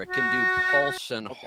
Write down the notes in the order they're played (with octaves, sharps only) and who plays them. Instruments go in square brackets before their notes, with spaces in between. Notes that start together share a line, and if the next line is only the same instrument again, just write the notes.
[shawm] F#4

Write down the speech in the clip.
It can do pulse and okay.